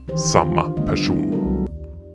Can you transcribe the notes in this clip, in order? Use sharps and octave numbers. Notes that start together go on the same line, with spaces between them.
D#3 E3 G4 C5
D3 F4
D3 G3 A3 B3 D#5
G3 G#3 B3 C4 E4
F#3 G3 F#4 A4 A#4